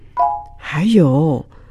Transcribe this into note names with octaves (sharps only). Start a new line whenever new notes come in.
F5 G#5 B5